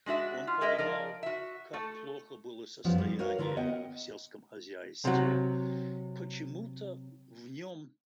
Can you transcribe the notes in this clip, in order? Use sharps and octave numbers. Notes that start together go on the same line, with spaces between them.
G#3 D4 F#4 E5
F4
G#3 G#4 A#4 D#5 E5
F3 A#4 D5 F5
F#4 E5
A3 A4
F#2 F3 G3 B3
G3
F#4 A#4 B4 C#5 F5
D3 F4 A#4 B4 A#5
B3 D#5 F#5 G5
C3 F#3